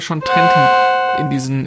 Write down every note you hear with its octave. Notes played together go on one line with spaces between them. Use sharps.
C5 F#5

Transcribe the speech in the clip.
schon Trend hin in diesen,